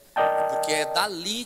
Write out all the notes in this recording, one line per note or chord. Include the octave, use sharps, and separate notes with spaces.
A#4 D5 D#5 G5 A5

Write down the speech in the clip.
é porque é dali